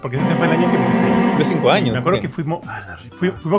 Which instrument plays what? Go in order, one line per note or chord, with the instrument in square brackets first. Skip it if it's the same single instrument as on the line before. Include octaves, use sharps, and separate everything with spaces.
[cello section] C3 F3 G3 A#3 B3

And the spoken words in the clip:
Porque ese fue el año en que me casé. Los cinco Sí, años. me acuerdo que fuimos, Ah, fuimos,